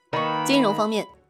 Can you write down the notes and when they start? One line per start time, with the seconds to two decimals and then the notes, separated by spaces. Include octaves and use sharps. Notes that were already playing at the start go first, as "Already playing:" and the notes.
0.13 D#3 A#3 D#4 B4 B5 C#6